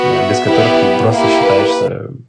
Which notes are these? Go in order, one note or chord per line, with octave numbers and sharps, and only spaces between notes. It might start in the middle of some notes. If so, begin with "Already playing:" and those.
Already playing: B3 F#4
E5
B3 E4 G4
A#3 E4 G4
B4